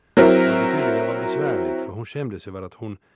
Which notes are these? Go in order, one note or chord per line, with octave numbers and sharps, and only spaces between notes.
F#3 C4 E4 A#4